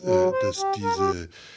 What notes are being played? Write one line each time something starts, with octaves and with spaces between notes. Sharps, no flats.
F#3
C5
G4
A#4
G4